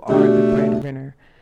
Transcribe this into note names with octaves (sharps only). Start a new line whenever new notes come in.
B2 A3 D4 G4